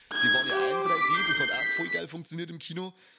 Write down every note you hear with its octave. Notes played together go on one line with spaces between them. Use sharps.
G#6
G4 C5
D6 B6
G6 C7
B6